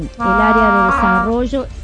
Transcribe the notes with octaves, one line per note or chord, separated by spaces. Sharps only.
A#3
C#4
A#3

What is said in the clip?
el área de desarrollo,